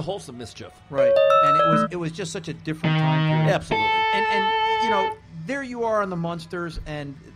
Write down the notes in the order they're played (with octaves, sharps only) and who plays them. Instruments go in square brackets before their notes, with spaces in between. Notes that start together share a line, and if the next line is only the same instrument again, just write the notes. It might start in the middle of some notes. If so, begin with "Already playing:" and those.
[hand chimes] C#5
D#5
E6
E6
D5
A3
[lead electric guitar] D#3
A4